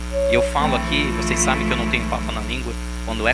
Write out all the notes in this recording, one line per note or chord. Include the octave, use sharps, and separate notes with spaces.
C#5
E3 A3 C4
F4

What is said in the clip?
e eu falo aqui, vocês sabem que eu não tenho papo na língua, quando é